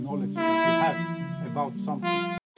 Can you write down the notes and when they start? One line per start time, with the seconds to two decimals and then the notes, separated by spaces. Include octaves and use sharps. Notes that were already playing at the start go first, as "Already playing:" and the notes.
Already playing: C#3 D4
0.10 G3
0.37 A#3 E4
0.65 F3
0.93 E3
1.21 C#3
1.47 A#3
1.75 G3
2.03 F3 F4